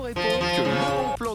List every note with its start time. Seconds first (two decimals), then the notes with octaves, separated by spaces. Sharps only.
0.16 F3
0.41 F3
0.65 C#3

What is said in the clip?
réponds que le bon plan